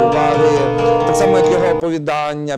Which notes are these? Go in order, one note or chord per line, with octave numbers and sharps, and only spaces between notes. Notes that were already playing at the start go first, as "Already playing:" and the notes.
Already playing: D3 F3 A#3 D4
B2 B3
B2 A#3
B2 B3
G#3 A#3
D#3
D#3
B3
G#3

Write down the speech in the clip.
уваги. Так само, як його оповідання,